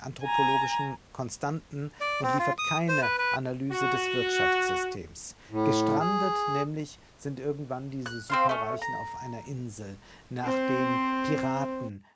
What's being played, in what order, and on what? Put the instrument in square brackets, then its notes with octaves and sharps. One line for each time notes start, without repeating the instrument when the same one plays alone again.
[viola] G#5 A#5
[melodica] D5
C4
F4
D#6
C5
B4
B4
[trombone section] F#4
[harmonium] A2
G#4
[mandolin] F#6
C4 C5 F5
A3 C#4
A#5
[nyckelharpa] C4 C5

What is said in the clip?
anthropologischen Konstanten und liefert keine Analyse des Wirtschaftssystems. Gestrandet nämlich sind irgendwann diese Superreichen auf einer Insel, nachdem Piraten